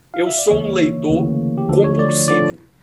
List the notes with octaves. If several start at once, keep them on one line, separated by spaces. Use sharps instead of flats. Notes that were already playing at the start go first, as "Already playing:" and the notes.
F5
E5
D5
D2 C#3 E3 A#3 C#5
D2 C#3 E3 A#3
G4
D2 D3 F3 A4
C#5
D5
D3 F3 D5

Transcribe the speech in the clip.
Eu sou um leitor compulsivo.